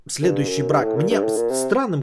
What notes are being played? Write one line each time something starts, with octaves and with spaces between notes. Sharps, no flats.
F#2
G2
F#2
G2
A2
A#2
G2
A2
A#2
C3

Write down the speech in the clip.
следующий брак. Мне странным